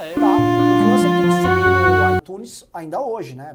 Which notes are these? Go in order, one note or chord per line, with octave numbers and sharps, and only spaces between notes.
D4 F4
A#2
D4
G#3
F3
F3
F#2 F#4
F#2
F#2